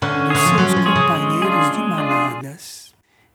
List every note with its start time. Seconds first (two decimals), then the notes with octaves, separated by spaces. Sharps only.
0.02 D3 C#4
0.30 D3 G#4 C#5
0.46 F3
0.58 F#3 C#4
0.76 F3
0.86 G#4 C#5
0.96 C#3
1.15 G#3
1.42 D4 F4 G#4
1.71 G#3
1.98 D4 F4 G#4